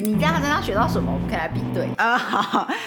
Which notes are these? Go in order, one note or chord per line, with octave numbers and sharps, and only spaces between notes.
D#2 E3 F#3 G3
F#1
A#1 F2 C3
B2 G3